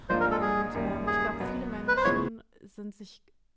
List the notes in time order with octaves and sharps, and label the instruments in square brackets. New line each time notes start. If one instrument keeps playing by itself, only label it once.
[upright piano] G#2 F3 A#3 D4 F4 [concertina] C5
[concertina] A#4
A4
G#4
[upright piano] F#2 D#3 G3 A#3
[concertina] G#4
[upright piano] B2 F#3 B3
[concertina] B4
C5
[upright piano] C#3 F3 G#3 B3 E4 [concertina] C#5